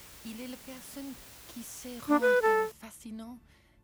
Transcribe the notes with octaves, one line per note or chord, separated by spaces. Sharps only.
D4
B4
A4